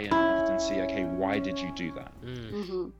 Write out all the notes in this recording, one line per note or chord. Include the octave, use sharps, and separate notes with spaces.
C#4 E4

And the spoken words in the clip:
and often see okay why did you do that Mm. Mhm.